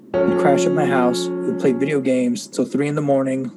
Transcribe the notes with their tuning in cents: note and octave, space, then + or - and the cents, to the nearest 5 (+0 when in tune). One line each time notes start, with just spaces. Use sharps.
F3 +45 C#4 +0 A4 -10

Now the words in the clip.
he'd crash at my house, we would play video games till three in the morning,